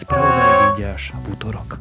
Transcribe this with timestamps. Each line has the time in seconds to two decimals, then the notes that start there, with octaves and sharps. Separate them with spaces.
0.11 C4 F#4 C#5